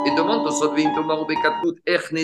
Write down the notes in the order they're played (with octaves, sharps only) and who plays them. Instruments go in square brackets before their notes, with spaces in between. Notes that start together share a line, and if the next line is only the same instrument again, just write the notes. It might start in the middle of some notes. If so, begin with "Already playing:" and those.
Already playing: [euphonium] D4 [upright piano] G#5 B5
[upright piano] A#5
G#5
A#5
A#5